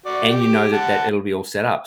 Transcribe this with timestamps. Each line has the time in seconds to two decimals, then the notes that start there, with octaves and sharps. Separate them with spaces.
0.06 F#4 D5
0.30 G4
0.73 F#5 A5